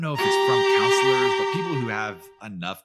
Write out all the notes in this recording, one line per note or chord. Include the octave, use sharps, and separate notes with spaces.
G4 A#5